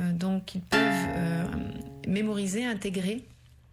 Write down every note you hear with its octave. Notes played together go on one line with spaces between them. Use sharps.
C#3 E5 F5 A5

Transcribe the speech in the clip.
Donc ils peuvent mémoriser, intégrer